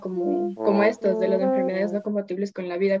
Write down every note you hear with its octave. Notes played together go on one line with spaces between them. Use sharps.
F4
A2
A3
C4
F3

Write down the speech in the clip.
como, como estos de las enfermedades no compatibles con la vida?